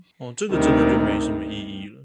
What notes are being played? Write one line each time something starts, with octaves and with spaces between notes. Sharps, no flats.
D2 C3 D#3 G3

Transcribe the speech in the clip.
哦，这个真的就没什么意义了。